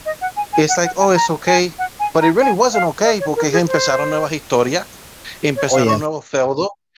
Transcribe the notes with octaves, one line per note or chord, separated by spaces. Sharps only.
D#5
F#5
G#5
G#5
F#5
F#5
G#5
A#5
G#5
F#5
G#5
A#5
G#5
F5
D#5
C#5
A#4
G#4
C5
C#5
F5
C#6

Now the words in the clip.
it's like, oh, it's okay. But it really wasn't okay porque empezaron nuevas historias, empezaron yeah. nuevos feudos.